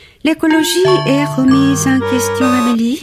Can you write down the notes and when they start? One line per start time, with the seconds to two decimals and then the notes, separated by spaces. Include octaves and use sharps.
0.50 F4
0.85 D3 E5 A5 C#6
1.48 G2 D#3 D6 G#6
2.01 C#4 A#4 B4
2.41 F3 C#5 D5 D#6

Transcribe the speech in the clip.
L'écologie est remise en question, Amélie.